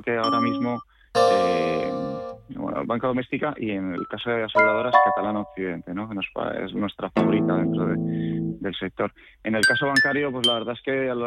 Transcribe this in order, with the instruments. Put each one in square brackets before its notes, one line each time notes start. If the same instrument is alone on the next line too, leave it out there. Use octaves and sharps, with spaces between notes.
[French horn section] C#4 [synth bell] D6
[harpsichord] A#3 C4 D5
[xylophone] E6
D#5 B5 F6 C7
D5 F5 F#5 B5 C#6 A6
[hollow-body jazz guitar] E2 A2
[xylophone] G6
A6
G7